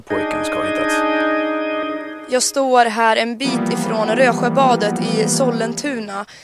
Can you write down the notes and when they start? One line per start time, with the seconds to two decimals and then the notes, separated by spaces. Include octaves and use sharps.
0.10 D4 D#4 G#4 D#5
3.43 E3 F3 G3 A#3 B3